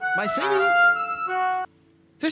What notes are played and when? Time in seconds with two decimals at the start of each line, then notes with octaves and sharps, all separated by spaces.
0.01 F#5
0.24 E5
0.40 C#3
0.59 F5
0.96 E6
1.28 F#4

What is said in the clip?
mas sem mim. Vocês